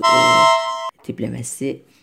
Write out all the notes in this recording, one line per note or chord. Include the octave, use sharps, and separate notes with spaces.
E5 A#5 C6